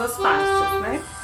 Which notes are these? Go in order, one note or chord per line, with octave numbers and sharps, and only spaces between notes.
G4